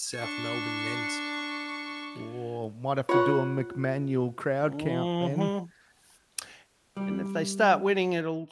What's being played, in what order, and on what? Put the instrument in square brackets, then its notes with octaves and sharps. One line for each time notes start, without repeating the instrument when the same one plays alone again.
[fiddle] D4 C#6
[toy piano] F4 [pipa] C#5 F#5
[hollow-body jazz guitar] G3